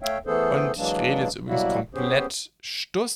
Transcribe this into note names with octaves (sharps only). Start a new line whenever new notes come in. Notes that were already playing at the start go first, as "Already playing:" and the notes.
A3 C#5 E5 F5 G5
E3 A3 B3 G#4 A4 C5
E3 F#3 G#3 A#3 D4
B2 F#3 G3 A#3 E4 F#4
B3 C#4 G4 G#4 C5